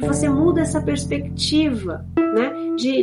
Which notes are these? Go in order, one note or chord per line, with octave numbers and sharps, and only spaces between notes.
F1 D3
E4